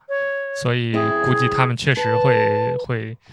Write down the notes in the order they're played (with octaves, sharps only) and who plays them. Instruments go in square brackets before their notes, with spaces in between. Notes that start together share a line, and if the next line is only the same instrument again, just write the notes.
[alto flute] C#5
[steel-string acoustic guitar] F#2 C4 E4 [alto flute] G#4
[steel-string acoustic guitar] B4 [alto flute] A5